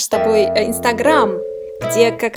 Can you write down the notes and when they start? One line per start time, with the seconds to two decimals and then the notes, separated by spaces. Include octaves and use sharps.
0.13 F2 A#4 E5 G5
1.04 A4 C5 C#5
1.81 B2 E4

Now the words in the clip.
с тобой э, Инстаграм, где как